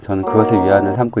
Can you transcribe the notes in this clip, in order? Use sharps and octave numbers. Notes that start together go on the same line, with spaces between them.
F#3 A#3 D#4 A#4